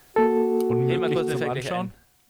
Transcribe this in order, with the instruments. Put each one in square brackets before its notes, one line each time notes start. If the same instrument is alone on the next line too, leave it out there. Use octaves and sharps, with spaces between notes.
[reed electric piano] A#3 A4 [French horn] F#4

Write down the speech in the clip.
Unmöglich mal kurz, mir zum Anschauen.